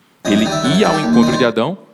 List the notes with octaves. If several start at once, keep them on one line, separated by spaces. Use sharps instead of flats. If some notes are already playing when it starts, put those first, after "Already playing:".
F#2 D#5
D#5
D#3 G3
E5
F#2 F#5
E5
D#3 G3 A4
G4
D#2
C5
D#3 G3 D#5
C5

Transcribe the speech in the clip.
Ele ia ao encontro de Adão